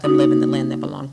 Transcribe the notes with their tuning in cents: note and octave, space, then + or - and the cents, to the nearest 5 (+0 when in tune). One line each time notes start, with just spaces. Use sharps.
A#3 +0 D#4 +0 F#4 +5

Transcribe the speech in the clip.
them live in the land that belonged